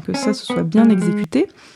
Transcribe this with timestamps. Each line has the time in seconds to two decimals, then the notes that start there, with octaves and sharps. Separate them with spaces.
0.14 C#4
0.23 C4
0.50 B3
0.77 G#3
0.90 G3
1.02 G#3